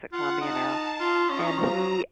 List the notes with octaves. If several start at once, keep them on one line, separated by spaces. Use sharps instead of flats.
F4 F#5
D#4 A5
F4
C#4 A#5
D#4
C#4
F3 A#5
F#3